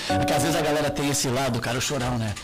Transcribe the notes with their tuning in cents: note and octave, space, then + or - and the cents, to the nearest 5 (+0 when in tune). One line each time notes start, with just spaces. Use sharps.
D4 -10 C#5 +30 F#5 +0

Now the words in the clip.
É que às vezes a galera tem esse lado, cara, o chorão, né?